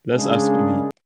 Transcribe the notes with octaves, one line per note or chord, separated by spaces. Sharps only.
C#3 G#3 A#3 D4 G#4